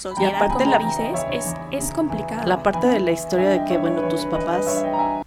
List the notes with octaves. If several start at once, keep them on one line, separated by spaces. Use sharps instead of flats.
B5
E2 G5 A#5
G5 A#5
C#3 G#5 B5
G5 A#5
E3 G5 A#5
D#5 G5
E2 C#5 E5
C#5
E2
C#3
E3
E2
E3 G#5 B5
E3
G2 E5 G#5
D#5 G5
G2 C#5 E5
C#5
B4
E3 C#5
B4
E3 B4 D#5
B4 D#5
G2 C#5 E5
E5
D#5 G5
A#5
E5 G#5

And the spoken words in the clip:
sociedad, y aparte como la, dices, es, es complicado. La parte de la historia de que, bueno, tus papás